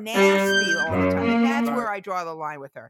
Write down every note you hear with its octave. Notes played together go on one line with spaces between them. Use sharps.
G3
G6
F#2
A#3